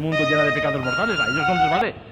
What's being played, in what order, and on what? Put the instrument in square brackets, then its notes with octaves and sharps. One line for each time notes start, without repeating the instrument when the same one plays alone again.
[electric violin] D#5
F6
F#5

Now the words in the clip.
mundo llena de pecados mortales. A ellos no les vale,